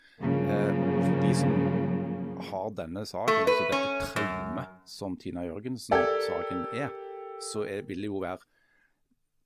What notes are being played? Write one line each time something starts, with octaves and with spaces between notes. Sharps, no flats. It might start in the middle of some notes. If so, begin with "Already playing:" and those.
G2 C#3 F3 F#3 A#3
A3
B4
C#4
F#2
G4 A4 A#4 D5 G#6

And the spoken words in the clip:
Eh, for de som har denne saken, altså dette traumet som Tina Jørgensen-saken er, så er, vil det jo være